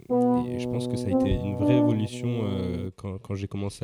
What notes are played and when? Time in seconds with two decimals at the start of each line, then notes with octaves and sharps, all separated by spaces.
0.10 B2 B3
1.09 B2 C4
1.60 D4
2.09 B2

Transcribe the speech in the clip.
et je pense que ça a été une vraie évolution euh, quand, quand j'ai commencé